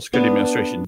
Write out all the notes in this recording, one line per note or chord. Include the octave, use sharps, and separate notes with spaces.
B3 D4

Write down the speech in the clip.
security administration